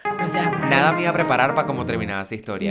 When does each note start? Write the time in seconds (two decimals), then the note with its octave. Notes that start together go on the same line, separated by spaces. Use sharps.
0.05 G3 G#4
0.19 D#3 G#4
0.34 G3 G#4
0.44 G#4
0.48 C3 G4
0.63 G#3 D#4
0.77 D#4
0.91 D#4 F4
1.06 G#3
1.19 D#3 D#4
1.35 D#3
1.48 G3 A#3
1.63 D#3
1.77 F2
1.91 F3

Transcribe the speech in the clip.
No seas malo. Nada me iba a preparar para cómo terminaba esa historia.